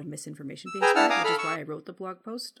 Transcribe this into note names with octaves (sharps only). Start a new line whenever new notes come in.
E6
G#4 B4 G5 G#5 A#5 E6
D4 E4 F#5 A5 E6 F6
F5 G#5 A#5 D6 D#6
A4 B5 F6
C#6 E6